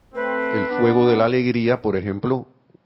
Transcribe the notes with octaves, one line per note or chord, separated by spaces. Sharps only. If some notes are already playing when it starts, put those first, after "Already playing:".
A3 C4 B4
B3 D4